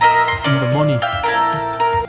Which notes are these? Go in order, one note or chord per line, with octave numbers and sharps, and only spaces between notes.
A#4 D#5 E5 A#5
C6
C#4 D5
E5 F5 G5
E4 A4 A#4
A#4